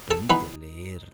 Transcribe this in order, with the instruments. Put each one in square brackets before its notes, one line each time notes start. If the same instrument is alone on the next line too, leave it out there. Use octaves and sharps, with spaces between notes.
[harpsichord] A4 A5
E3 B3 D#4 B4 B5